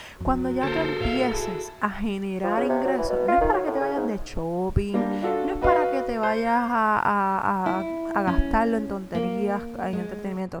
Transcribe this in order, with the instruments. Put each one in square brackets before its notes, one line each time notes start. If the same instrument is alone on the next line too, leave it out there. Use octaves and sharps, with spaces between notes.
[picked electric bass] F2 [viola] F#3
[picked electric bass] D3 A#3 [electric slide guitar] A4 A#4 [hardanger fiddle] C5
[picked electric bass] A2 [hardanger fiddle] E5 F5
[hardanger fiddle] E4 A4 [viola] F#4 G#4
[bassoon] F3
C#3
C3
F#3
E3
B2
F4
D#3
F#3
A2
C#3
G#2
[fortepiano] G3 A#3 D4 G4
D4 F4 F#4 A4
F#4 B4 D#5 F5
C5
[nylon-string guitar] E4
C#4
A#3
G#3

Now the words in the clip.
cuando ya tú empieces a generar ingresos, no es para que te vayas de shopping, no es para que te vayas a, gastarlo en tonterías, en entretenimiento.